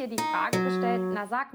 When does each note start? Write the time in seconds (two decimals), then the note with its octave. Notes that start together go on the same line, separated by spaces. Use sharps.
0.18 D#4
0.53 F#3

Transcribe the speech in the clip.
ihr die Frage gestellt, na sag